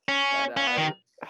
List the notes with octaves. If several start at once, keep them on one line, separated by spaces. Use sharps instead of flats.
C#4
C#4
B3
D#3